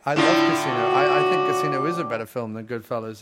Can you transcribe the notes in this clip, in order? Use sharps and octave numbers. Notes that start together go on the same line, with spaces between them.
A2 D3 E4 F4
F#4 D6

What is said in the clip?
I love Casino. I, I think Casino is a better film than Goodfellas.